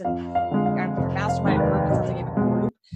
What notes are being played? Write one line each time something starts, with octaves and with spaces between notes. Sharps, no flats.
F2 F5
F5
D3 G#3
F5
F1
F5
D#2 D#3 G#3
B4
D5
B1 D#5
B2 G#3